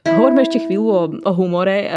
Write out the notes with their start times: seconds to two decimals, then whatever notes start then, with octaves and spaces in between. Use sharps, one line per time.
0.06 E4